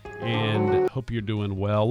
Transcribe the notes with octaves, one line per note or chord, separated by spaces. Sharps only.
G#4
C4
D3
F#3
F#4